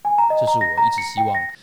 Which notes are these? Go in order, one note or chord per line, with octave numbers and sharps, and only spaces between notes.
G#5
A#5
D#5
A#5
A#6
A#5
C#7
G5
A#6